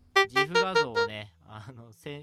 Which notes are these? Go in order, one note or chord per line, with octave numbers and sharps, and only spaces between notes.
G4
G4
A#4
A#4
A#4